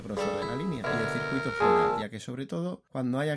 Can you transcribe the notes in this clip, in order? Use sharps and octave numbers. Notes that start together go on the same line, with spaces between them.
G2 G3 G#4 A4
E4
B2 D3 A#4 E5 G#6
A#1 A#2 G#4 G#5 A5 E6